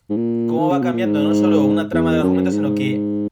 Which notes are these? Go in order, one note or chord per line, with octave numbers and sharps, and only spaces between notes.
G#2
A#2
D#3
C#3
B2
A#2
G#2
E2
F#2
G#2